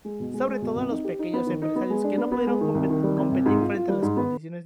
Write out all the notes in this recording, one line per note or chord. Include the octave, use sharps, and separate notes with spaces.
G#3
B2
G#3
G#3
B2
C2
D#4
G4
D#4
B3
D#3
D#4
B3
G#3
D4
B3
B3
G#3
D#3
C2
D#3
G3
C3
C2
G#2
F4
F4
G3
G#2
B3